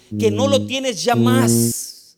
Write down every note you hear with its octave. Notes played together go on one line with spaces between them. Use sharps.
G#2
A#2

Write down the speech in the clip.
que no lo tienes ya más.